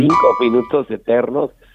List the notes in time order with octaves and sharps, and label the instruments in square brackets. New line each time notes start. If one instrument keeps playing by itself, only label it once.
[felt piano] B5 C#6 D6